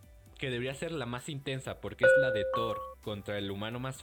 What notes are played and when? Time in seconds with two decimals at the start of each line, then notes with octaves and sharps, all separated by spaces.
2.03 C5
2.54 C#6